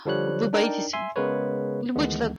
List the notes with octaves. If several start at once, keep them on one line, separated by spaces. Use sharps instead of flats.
D3 F3 G3 C#5 F#6
D4 D#4 A#4 D5 G5
E5 G#5 C6
C#3 G#3 B3 A#4 B4 C#5
D2 D#3 E3 G#3 B3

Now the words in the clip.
вы боитесь Любой человек